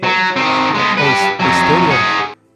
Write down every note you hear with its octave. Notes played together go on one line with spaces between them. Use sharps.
F#3
D#3 C4
G#3 B3
G4 B4
F2 F#3
G#4 F#5